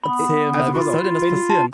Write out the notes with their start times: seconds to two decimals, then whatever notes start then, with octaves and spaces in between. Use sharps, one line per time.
0.03 B3 B5
0.74 F#4
0.81 F4
1.50 A5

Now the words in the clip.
Erzähl mal, Also, auf, soll denn das passieren?